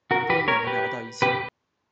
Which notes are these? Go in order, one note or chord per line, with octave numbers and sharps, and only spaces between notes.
F#4 A#4
G4 B4
A#4 C#5
G4 B4
G4 B4